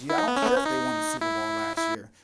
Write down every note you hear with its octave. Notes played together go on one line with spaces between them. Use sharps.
E4
D#4
B3
C#4
A3
B3
C#4
D#4
E4
E4